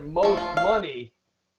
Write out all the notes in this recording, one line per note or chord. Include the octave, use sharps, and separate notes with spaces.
F3 A3
F4
F5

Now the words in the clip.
most money